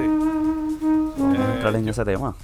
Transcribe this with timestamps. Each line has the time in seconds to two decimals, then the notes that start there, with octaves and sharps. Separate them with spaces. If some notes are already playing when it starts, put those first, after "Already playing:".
Already playing: D#4
0.80 D#4
1.17 C#4
1.35 C4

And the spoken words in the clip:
Sí. So, vamos a Eh, entrar en yo- ese tema.